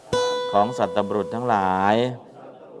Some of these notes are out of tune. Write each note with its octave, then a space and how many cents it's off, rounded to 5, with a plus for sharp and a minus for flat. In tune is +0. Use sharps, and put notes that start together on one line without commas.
B4 +5